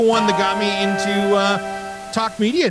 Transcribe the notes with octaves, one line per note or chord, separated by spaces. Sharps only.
G3 A#3 D#5 E5 G5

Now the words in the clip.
one that got me into uh, Talk Media